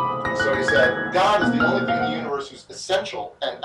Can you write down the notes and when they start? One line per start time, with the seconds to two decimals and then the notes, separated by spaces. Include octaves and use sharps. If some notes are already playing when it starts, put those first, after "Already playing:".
Already playing: B5 D6 D#6
0.25 A#6
0.40 F#6
0.53 A#6
0.68 G#6
0.76 F#6
0.83 G#6
1.41 B2 A#3 F#6
1.60 F6
1.88 F5
2.00 F#5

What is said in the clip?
And so he said, God is the only thing in the universe whose essential and